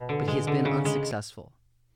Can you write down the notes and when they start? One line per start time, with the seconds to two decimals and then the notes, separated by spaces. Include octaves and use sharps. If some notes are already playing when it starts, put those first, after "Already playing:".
Already playing: B2
0.09 D3
0.28 G#3
0.47 D3
0.65 C#3
0.85 G#3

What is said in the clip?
but he has been unsuccessful.